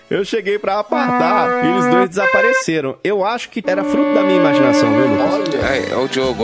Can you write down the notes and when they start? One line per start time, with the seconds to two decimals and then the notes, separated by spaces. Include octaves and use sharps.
0.92 B3
2.21 C5
3.69 D4 C#5